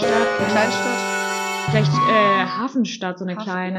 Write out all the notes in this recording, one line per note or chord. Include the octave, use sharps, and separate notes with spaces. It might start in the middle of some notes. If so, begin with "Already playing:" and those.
G#3 D4 G#4 C5 F5 F#6
G3 F#4 A4 B4
D3 F#3
B3 C#6